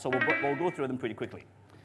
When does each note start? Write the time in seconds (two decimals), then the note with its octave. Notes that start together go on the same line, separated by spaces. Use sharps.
0.13 C#4
0.21 D#4
0.30 E4